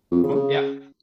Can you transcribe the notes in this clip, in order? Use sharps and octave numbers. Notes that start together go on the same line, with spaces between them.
F2
C#3
C#3